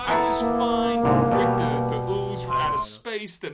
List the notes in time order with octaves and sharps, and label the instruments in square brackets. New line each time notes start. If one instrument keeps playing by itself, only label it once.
[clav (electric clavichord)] B3 E4 A4 [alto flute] A#5
[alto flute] A#3
[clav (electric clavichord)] C2 G#2 D3
B2 G3
[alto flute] C6